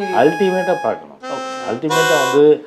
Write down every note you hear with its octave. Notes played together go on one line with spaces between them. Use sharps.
G#5
C4
F#4 B4 C5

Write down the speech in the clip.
அல்டிமேட்டாக பார்க்கணும். ஓகே அல்டிமேட்டாக வந்து